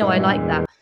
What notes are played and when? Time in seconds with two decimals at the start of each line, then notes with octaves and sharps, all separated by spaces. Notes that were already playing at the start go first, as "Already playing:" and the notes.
Already playing: G2 A#2 G#3 E4
0.34 E2